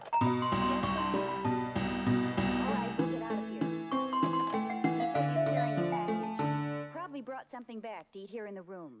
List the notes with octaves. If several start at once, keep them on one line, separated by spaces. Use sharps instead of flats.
A#5
B2 B5
C6
C2
C6
C2 C#6
C6
G3 B5
B5
B2 A5
C2
B2
C2
A3 G#5
E3
A3
E3
C4 C#6
C6
E3
C6
A3 G5
F#5
E3 F#5
F5
D3 F5
E5
D3
F5
F3
G#5
A3 G#5
A5
D3 A5